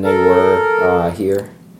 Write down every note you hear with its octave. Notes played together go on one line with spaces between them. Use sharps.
A4 A#4